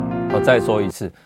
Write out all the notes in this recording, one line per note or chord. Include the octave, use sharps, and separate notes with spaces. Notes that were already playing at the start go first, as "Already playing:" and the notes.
Already playing: C2 A#2 F3
F4
G4
F4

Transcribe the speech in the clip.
好，再说一次，